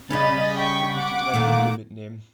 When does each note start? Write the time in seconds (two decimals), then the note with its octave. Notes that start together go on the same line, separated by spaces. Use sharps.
0.10 C#3 G3 C#4 D#5 B5 A6
0.56 G5 C#6 B6
0.93 F#5 D6
1.34 A#2 D#3 A3